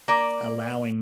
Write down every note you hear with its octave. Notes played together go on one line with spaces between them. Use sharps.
A#3 D5